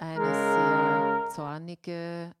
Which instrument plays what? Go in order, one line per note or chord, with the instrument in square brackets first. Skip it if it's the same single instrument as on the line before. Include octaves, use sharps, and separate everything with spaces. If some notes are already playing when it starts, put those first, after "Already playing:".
[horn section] C#3 G#3 A#4